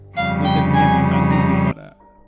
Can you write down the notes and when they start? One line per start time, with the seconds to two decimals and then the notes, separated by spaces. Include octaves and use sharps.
0.16 F2 C#3 G3 F5
0.44 G5
0.74 G#5
1.31 A#5